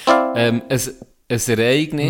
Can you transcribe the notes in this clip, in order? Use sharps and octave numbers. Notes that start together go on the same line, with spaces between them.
C4 E4 D5 F5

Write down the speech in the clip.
Ähm, ein, ein Ereignis.